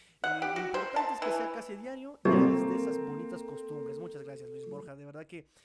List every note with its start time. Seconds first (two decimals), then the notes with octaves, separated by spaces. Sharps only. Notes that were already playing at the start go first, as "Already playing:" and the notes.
0.24 F#5
0.42 G4
0.56 F#4
0.74 C5
0.96 A5
1.22 E3
2.25 C2 A#3 C4 A4